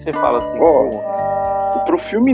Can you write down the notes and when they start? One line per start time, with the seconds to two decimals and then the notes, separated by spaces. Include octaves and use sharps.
0.13 D4 B4 D#5
1.06 G3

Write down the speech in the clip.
você fala assim, Ó. como- Pro filme